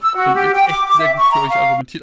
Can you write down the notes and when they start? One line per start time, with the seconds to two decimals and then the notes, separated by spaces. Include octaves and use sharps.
0.02 E6
0.15 F#4
0.34 G4
0.54 G5
0.68 D6
0.85 D6
1.00 E5
1.17 C#6
1.31 A#5
1.50 F5